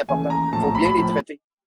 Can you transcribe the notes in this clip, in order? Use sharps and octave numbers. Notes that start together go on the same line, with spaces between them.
D#2 C#3 E3 A3 G#5
A#5
A#1 A2 F3 A5
A#5
B5
B5
A2 F3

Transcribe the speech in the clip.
important. Il faut bien les traiter.